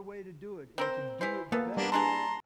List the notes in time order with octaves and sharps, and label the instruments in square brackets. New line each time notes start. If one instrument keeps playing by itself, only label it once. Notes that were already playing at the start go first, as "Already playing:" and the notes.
[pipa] C4 A#4 C5
E3 E4 C5
[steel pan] A#3 [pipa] B3 A4
[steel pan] G3 [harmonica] A#3 B3 D4
[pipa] E3 D4 G#4 [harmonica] A5 A#5 C6